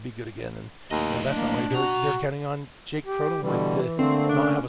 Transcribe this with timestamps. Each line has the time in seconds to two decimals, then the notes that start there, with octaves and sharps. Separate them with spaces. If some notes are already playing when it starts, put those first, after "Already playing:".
0.91 D#2 A2 D#5
1.31 A#3 D4
1.70 B2 F#4 A#5
3.06 G4
3.42 B2 D3 E3 G3
3.99 D3 A3 A#3 C4
4.29 C#4 D4